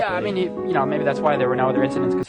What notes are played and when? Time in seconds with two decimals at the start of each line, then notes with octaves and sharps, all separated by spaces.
0.17 B3
0.36 G#3
0.57 F#4
0.77 G#3
0.96 B3
1.16 G#3
1.36 F#4
1.55 G#3
1.76 C#4
1.96 F#3